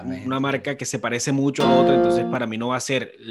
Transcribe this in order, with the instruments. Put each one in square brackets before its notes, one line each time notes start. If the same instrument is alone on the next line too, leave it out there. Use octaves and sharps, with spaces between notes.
[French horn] F3 [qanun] A#3 F5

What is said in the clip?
una marca que se parece mucho a otra, entonces para mí no va a ser